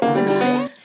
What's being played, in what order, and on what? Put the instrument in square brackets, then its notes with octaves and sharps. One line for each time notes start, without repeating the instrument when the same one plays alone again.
[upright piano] E2 A#3
D3
G3
G3
B3